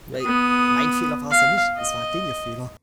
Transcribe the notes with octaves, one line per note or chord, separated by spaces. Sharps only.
B3 D#6
F5
D#5